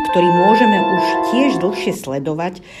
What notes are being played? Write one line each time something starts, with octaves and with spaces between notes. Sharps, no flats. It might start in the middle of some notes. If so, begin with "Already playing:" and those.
Already playing: A5
C5
A#4
B4
E4
F4
E4
F#4
F4
F4
F#4